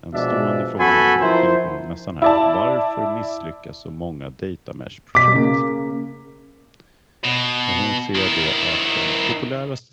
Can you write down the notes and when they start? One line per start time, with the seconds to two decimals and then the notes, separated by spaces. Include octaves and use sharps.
0.13 B2 F3 G#3 D4 D5 E5
0.78 F#2 B3 F#4 A4 G#5 B5
1.20 F3 E4 A#4 C5
2.22 E4 D5 A5
5.15 B2 D6 B6
5.34 C#3 A#3
7.24 B2
8.15 D#3 E4